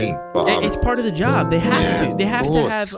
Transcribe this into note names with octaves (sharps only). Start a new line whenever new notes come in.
F4 C5
D#4 F4 F#4 G#4 D5
D4 C#5
A#2 E3 C4 A4 C5
G3 G#3 A#3 D#4 B4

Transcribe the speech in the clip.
mean? But um, it's part of the job. They have yeah, to. They have of to have.